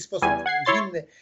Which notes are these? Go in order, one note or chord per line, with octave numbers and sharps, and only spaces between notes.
E2 G3 G#5
F#5 G#6 C7
E4 C#5 C6 A6